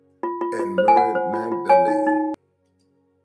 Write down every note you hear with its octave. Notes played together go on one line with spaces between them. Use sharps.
F4
F4
F4
C5
G#5
F4 F#5
C5
F4
F4
C#5 G#5
D#4
D#4